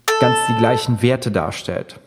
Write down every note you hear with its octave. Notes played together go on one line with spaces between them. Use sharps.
A4